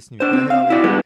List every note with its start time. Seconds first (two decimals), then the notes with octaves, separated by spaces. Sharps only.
0.20 D4 C5
0.33 C4
0.50 F5
0.70 E4 F#4 D5
0.84 G2 G#3 B3 D4